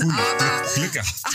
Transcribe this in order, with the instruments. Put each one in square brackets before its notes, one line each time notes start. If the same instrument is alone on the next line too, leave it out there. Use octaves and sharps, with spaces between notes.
[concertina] D4 F#4 C#5 [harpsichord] G4 A#4 C#6
[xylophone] D#6 F#6 A6
[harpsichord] C#5